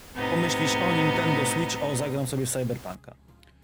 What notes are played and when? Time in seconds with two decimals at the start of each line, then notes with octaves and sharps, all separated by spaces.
0.14 A2 C3 B3 D#4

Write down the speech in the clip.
pomyślisz o Nintendo Switch, o zagram sobie w Cyberpunka.